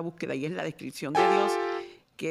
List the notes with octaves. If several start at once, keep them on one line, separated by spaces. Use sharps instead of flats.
F4 G4 A4 G5 G#5